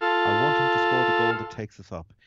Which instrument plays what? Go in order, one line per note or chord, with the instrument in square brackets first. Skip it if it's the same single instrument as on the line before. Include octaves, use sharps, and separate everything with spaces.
[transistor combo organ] F4 A4